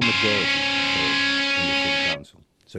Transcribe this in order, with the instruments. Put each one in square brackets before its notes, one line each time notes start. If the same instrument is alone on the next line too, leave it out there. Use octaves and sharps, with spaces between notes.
[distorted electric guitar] C#4 C5